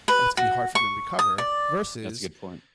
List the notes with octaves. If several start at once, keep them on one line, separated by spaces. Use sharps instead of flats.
B4
F#4
C#6
D#6
D5